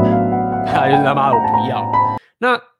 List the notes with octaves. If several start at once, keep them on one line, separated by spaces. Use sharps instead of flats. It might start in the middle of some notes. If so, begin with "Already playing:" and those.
Already playing: A1 A2 F#3 B3 D4 E5
F5
F#5
F#5
F#5
G5
A#5
A5
A#5
B5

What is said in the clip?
他 就是他妈我不要。那